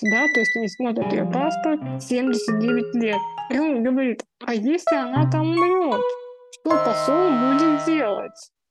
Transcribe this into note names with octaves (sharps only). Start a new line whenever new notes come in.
B6
G3 G#4 D5 G#5
F3
F5
C3 C4
G#4
E3
G#4
A#5
G#5
E5
C3
C#6
B4
D#3 C5 D#5 E5 C6